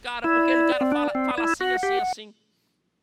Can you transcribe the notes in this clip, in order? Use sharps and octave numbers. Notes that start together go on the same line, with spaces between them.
E4 D5
C4
D4
C4
E4
F#4 F#5
G4